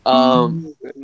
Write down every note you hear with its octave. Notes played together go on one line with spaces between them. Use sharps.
B3 C#6
E3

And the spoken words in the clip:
Um